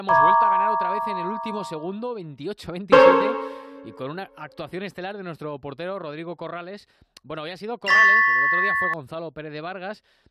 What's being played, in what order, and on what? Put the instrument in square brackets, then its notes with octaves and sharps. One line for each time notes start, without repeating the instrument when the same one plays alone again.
[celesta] E5 A#5 B5 C#6 D6 G#6
[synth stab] C#4 A4 A#4 C5 C#5
[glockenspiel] C#6 A6 B6 F7